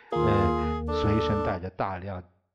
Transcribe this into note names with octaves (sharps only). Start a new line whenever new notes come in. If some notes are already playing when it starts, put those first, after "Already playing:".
D#2 A#3 F4 G#4
D4 A4